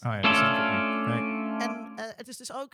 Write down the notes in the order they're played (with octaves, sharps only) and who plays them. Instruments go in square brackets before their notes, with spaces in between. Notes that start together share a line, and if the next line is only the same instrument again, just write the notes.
[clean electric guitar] A3 C#4 D4 F4 A4